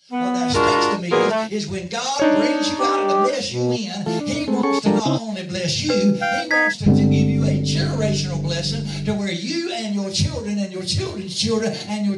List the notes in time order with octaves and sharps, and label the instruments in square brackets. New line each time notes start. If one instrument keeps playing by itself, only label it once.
[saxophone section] B3
G#3 D4 F4 F#4 A#4
A#2 F#3 B3 F4 G#4 A#4
A3
[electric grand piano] D4 D#4 C#5
[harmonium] G4
B2
[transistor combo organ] E3 A3 F4 A4
D4
G#3 A3 C4
C#4 G#4 A4 C#6
F3 G3 G#3 D4 A4 A#4
C#3 C4 D#4 E4
[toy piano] D4 B4
[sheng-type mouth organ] F5 G5
[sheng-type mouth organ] D#4 [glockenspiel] G#6 B6
[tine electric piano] G1 D3 G3 [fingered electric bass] G#3 C4